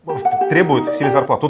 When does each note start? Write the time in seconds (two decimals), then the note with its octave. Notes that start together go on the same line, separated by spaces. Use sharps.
0.09 G4
0.25 F#5
0.41 G4
0.56 D#4
0.72 D#4
0.87 D5
1.03 G4